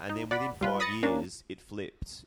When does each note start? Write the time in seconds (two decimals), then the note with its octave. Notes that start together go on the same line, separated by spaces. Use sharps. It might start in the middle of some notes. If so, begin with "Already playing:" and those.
0.09 D#4
0.31 D5 F#5 B5
0.61 G3 F4 B4
0.80 B5 D#6 A6 A#6 C#7
1.03 A#3 C#4 D4 A#5